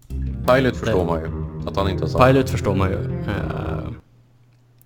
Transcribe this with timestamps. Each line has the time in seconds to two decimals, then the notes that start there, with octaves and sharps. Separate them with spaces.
0.10 C2
0.27 A#2
0.44 D#2 F3
0.60 D#2
0.77 D#2
0.93 D#2
1.11 D#2
1.27 D#2
1.43 D#2
1.60 D#2
1.77 F2 D#3
1.93 C3
2.11 F2
2.26 C3
2.43 F2
2.60 C3
2.77 F2
2.94 C3
3.09 D#2 F3
3.26 D#2
3.43 D#2
3.60 D#2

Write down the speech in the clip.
Pilot förstår Det- man ju. Att han inte har sagt. Pilot förstår man ju. Eh,